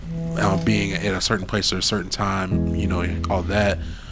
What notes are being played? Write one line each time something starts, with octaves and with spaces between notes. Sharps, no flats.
E3
E2 E3 G#3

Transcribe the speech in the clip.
uh, being at a certain place at a certain time, you know, all that.